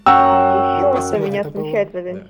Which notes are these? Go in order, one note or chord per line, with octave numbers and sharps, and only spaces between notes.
F#2 F#5 G5 A#5 C#6 E6